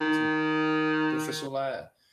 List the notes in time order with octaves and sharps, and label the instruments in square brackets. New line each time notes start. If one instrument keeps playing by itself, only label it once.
[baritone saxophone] D#3